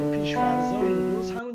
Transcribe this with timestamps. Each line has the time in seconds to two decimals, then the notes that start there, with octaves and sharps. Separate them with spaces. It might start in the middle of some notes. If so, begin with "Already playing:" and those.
Already playing: D3
0.36 B3
0.81 F#3